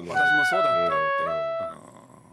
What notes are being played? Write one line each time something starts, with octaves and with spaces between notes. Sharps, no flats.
F#5
E5
C#5
E5